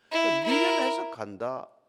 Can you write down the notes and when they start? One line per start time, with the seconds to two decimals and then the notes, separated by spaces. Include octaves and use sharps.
0.12 E4
0.43 E4 A#4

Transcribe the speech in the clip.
미련해서 간다.